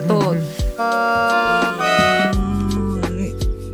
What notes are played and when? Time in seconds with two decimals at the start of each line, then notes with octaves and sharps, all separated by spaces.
0.79 A#3 F6
1.30 F4
1.80 D#5 E5 F#5 D#6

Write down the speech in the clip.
あとうーん